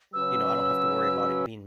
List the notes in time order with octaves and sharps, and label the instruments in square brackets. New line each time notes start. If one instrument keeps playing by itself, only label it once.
[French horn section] C#3 F#3 C#4 F#4 B4 [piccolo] E6